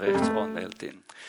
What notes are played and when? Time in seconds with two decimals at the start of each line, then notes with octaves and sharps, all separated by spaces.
0.07 G3
0.14 F2
0.22 A3